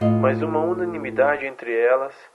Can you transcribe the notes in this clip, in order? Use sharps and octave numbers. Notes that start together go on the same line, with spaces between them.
A2 F4 D#5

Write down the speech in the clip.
mas uma unanimidade entre elas